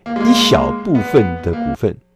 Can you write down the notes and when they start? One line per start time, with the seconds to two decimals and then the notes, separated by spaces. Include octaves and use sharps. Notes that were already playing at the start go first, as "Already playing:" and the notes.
0.06 A#3
0.16 G#3
0.20 A#3
0.36 A#3
0.95 B3
1.53 A#3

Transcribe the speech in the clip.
一小部分的股份，